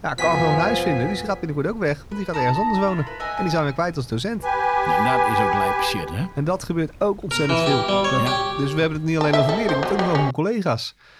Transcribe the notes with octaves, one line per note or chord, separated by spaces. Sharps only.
F2 B2 F3 G#5 B6
B4
D#4 A5 A#5
E4 F4
B4
D#5 E5 F#5 G#5
G#5
G4 B4 G#5
A#4
E3
G4
G3
C#5
G4
A5
E5
A4
C5
F#3
G3
C#4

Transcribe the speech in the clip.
ja kan gewoon een huis vinden. Dus die gaat binnenkort ook weg, want die gaat ergens anders wonen. En die zijn we kwijt als docent. Ja, dat is ook lijp shit, hè? En dat gebeurt ook ontzettend veel. Dat, ja. Dus we hebben het niet alleen over leerlingen, maar het ook nog over mijn collega's.